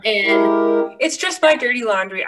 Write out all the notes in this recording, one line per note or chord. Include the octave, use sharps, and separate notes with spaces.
G#3 E4 G4 A#4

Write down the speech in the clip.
And It's just my dirty laundry.